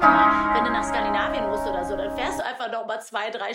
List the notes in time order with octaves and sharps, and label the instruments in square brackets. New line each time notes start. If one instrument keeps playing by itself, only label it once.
[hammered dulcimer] G#3 C#4 D#4 E4